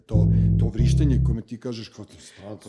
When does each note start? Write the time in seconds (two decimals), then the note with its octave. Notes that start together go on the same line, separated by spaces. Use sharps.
0.13 A#1 G#2 E3
0.79 C2 C3 E3